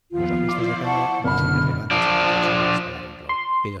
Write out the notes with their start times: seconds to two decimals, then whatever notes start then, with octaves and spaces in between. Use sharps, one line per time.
0.11 D#2 F3 B3 F4
0.49 E4 C5 D5 D6
0.84 F#5 A5 C#6
1.24 F#1 B2 D3 B5 F6
1.91 F3 D4
3.29 C6